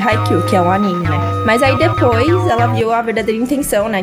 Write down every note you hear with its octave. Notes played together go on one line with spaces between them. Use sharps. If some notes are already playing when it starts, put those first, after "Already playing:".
Already playing: D#6
G#2
G2 D#6 E6
G#2
A2
G#2
G2
G#2 D6
C#6
A2 D#6